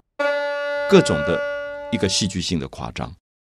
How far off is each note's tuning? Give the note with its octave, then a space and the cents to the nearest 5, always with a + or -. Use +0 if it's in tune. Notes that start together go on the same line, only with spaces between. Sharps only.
D4 -35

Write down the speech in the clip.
各种的一个戏剧性的夸张，